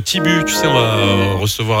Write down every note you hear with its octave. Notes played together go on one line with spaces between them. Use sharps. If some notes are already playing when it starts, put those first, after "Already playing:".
A#2 G#3 D#4
F3 G#3 D#4 A#4
A#2 G3 A#3 D4 F4